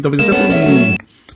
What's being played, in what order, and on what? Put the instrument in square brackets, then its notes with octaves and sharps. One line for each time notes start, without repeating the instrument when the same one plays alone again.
[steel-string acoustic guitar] G#3 A#3 [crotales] E7
[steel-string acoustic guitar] B3 C#4 A4
C#4 D5 E5
F#3 A3 F#4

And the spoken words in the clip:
talvez até por um.